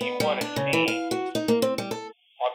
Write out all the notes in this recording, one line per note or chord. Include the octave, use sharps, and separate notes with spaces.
B3
G3
D4
C#3
E3
F5
F#4
D#4
A#3
C4
G3
A4